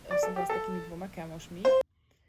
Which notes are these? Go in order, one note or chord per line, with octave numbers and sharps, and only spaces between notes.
D5
A4
G4
A4
C5